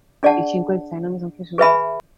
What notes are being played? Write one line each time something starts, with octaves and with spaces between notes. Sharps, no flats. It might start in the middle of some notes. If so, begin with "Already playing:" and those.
D4 G#4 D5 F#5 A5
G#4 B4 E5 G#5 B5